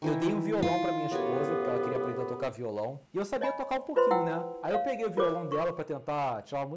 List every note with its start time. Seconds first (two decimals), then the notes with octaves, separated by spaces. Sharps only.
0.02 D#3 E3 E4
0.62 F4
1.12 F#2 A2 B3 F#4 G4 C#5
3.41 C#5 D#5 G#5 B5
3.96 F4 B4 C5 E5 B5 C6
4.10 E4 F4 F#5 G5 E6
4.71 C#5 F5
5.17 F4 A#4 C5 C#5 D6
5.52 C#6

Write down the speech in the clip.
Eu dei um violão para minha esposa, porque ela queria queria aprender a tocar violão. E eu sabia tocar um pouquinho, né? Aí eu peguei o violão dela para tentar tirar.